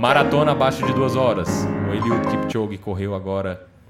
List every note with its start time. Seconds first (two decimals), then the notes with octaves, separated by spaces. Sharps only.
0.14 G#5
0.18 F2 D#3 A#3 C#4 A#4 A#5
0.82 G2 D#3 G#3 C5 C6
1.46 G#1 G2 F3 G#3 C#4
2.02 C6
2.10 F2 D#3 G#3 C4 C#5 C#6
2.26 C5 C6